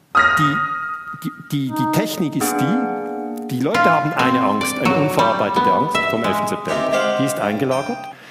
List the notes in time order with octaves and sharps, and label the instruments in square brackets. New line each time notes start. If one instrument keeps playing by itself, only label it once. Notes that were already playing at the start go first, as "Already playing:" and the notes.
[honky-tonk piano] D#6 F6 A#6
[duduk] D#4
[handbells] A#3 B3 D4 G#4 F#5
[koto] F4
C4
D5
F#3
G3
B3
E5
G#3
[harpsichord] C3 D#4 G4 A#4
G#3 G4 C5 F5 F#5
G2
G5 D#6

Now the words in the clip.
die, die, die, die Technik ist die, die Leute haben eine Angst, eine unverarbeitete Angst vom 11. September. Die ist eingelagert.